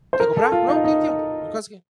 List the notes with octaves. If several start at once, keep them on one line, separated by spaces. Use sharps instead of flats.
C5
A#4
A4
F4
D#4
D#4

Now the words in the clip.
Quer comprar? Não, tem aqui, ó. Uma casa aqui.